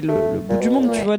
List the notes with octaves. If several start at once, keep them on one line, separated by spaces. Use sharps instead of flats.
A3
A#2
B2
A2
A#2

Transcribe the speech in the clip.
le, le bout du monde, tu vois.